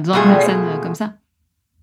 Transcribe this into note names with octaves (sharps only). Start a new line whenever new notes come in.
B2 G#3 A3 F4 G#4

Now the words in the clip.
besoin de personnes comme ça.